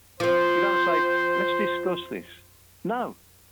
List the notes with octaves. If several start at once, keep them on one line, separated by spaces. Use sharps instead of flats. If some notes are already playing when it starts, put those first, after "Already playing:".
F3 C4 C5